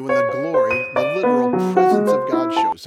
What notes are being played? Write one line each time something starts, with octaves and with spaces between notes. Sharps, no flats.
C#5
C#5
C5
D#7
D5
B3
F#3
F#4
G#3
C5
E4
A5